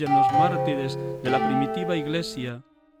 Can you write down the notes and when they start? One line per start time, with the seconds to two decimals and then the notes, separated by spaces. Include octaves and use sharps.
0.06 G4
0.29 C#3 F3
1.25 A3 G4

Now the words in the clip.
y en los mártires de la primitiva iglesia,